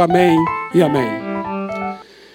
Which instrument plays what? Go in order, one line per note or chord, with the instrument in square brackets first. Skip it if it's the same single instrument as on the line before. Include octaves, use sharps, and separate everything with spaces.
[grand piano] F#5
G5
A5
B5
[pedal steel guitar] A4 [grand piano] C6
[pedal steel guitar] C4
[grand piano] A5
[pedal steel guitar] E4 [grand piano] B5
[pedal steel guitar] G3
[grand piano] B5
[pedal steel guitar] G3 [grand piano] A5
[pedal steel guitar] A4 [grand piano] E5
[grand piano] F#5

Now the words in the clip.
Amém e amém.